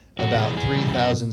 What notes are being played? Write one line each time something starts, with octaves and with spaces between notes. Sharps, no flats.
F2 F#4
C3 E3 G3 G#4
E2 G#4
C#3 E3 G3
F#2 F#4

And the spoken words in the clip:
about 3,000